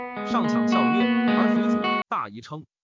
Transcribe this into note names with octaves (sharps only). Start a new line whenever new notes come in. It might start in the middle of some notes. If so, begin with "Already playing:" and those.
Already playing: B3
G#3
A#3
G#3
F#4
B3
G#3
G#3
F#4